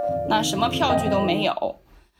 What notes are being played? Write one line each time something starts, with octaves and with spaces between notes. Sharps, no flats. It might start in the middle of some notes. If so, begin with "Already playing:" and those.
Already playing: D5 F5
F2
D#3
C3
F2
F2
F2 D#5 G5
F2
D#3